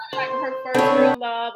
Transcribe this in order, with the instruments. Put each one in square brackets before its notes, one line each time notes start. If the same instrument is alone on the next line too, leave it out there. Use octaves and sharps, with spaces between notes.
[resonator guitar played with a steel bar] C5
[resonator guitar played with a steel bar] B3 D4 A4 [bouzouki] C4 C#5